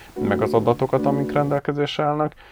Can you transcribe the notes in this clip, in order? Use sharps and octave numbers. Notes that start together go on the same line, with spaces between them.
A3 D4 F#4 B4
D3
A3 D4 F#4 B4
D3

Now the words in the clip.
meg az adatokat, amik rendelkezésre állnak,